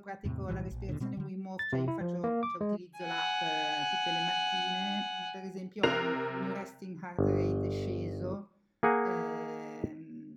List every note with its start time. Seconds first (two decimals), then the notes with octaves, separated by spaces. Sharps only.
0.24 E2 A2 C3
0.48 B1 A2 E3 G3
0.71 A#1
0.89 D#2 A#2 D3
1.00 B2 G3 C4
1.17 D3 G3
1.59 A6
1.73 C3
1.88 E4
2.01 F3
2.24 A#3
2.43 D6
2.61 G#3
2.99 F#5 G#5
5.83 C3 A#4 A#5 F#6 C7 F7
7.19 G1
8.83 A#3 G#4 F#5 G#5 A#5